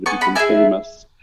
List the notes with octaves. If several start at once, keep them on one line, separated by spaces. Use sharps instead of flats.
B3 G#5 C#6
F#5 B5
E4 G#4 E5 G#5